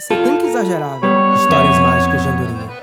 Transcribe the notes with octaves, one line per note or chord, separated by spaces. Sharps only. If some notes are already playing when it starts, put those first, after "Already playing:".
F4 A4
G3 B3 C#5
F2 B3 E5